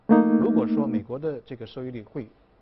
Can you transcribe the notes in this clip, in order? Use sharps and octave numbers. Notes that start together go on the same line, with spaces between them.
A3 A#3 D#4